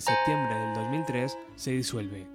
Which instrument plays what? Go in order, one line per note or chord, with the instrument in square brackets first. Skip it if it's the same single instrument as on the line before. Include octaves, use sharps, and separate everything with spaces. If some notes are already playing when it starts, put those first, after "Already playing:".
[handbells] C5 G#5 A#5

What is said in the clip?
septiembre del 2003 se disuelve.